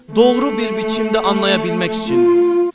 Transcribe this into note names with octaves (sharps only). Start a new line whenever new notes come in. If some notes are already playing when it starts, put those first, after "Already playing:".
A3
F4